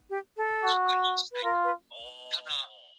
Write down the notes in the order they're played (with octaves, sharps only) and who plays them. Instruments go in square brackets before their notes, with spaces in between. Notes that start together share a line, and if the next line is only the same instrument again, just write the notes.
[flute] G4
A4
[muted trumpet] F#4
[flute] B4
[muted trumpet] F4 [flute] A#4
[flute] B4